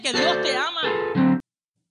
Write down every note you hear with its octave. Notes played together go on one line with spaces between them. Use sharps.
F#4 A4 A#4 C5 D5
F4 G#4 A4 B4
D3 F#3 C4